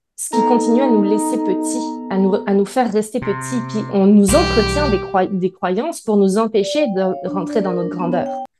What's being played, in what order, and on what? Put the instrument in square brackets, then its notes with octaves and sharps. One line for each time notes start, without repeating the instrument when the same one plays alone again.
[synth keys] B3 A4 A#5 [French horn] D#4
[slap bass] C3
[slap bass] B1 E3 G3 [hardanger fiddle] G4
[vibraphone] D5
G5
F5
C#5
D4
D5
A#4
D4
B3
C#5
G5